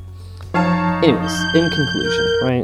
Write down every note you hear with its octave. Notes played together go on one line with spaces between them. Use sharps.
F3 D#4 C#5 F5 A5
G6
A#4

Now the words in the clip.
anyways, in conclusion, right?